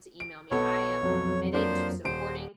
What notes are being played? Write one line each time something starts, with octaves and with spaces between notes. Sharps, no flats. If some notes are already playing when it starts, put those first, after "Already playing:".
D7
B1 B3 A4 C#5
F2 F#3
F3 A#3 D4 C5
D#1 C5 D7